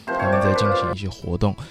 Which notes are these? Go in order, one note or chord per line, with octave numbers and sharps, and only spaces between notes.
C3 F3 C5
C#5
D5
C5
B4
F4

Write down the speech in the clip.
他们在进行一些活动，